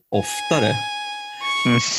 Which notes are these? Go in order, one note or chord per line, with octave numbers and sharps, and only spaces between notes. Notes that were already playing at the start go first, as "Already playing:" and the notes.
G#5
C#6